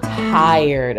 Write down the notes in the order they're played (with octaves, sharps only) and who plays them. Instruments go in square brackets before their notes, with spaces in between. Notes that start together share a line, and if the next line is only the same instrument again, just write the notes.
[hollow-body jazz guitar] A2
A3
F3
A2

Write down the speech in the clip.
tired